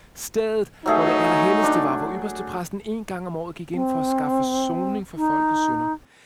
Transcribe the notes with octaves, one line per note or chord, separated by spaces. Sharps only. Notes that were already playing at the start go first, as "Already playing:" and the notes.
F#3 A3 D#4 G#4
D4
C4
D#4